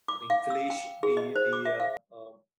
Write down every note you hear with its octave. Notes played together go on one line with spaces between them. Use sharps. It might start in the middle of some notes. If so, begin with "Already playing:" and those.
D6
F5
E6
G5
G#4
D#5
C5
D6
E5
F5